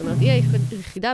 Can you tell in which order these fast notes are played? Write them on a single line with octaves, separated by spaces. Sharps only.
C#4 A3 B2 D#3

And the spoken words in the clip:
אומרת, היא היחיד- היחידה